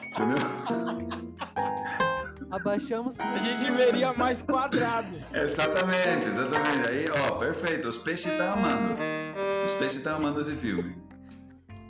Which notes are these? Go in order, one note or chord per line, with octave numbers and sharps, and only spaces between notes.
C#7
F#4 G#4 G#5 B5
F3 A#3 B3 E4
G#1 B4 G5 G#5 A#5
C5
G#3 E4 G#4 A#4 E5 F#5 G5
G4 A#6
A#3 F#4 F5 F6
F5
A#4 C5 F5 A#5 G6 A#6
D#4
A#3
D#3
G3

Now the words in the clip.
Entendeu? Abaixamos pro. A gente veria mais quadrado. exatamente, exatamente. Aí, ó, perfeito. Os peixes estão tá amando. Os peixes estão amando esse filme.